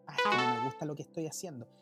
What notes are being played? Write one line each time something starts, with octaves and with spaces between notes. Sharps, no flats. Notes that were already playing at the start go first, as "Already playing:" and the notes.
B4
G#3
F#4
A4